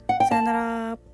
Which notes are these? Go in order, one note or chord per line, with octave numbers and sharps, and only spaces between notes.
F#5
G5
A5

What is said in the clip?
さよなら。